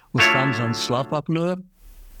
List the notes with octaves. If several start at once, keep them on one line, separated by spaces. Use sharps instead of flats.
D3 F#3 A3 E4 F4 C#5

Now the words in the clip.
ontstaan van slaapapneu